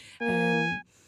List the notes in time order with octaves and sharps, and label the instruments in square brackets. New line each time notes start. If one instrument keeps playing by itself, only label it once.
[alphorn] A#3 [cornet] G#5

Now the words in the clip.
Euh,